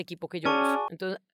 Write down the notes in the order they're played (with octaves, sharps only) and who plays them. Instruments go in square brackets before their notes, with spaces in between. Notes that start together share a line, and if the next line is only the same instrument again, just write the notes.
[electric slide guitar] C#4 [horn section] F#4 G#4 D5 [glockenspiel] G#5 A5 C#6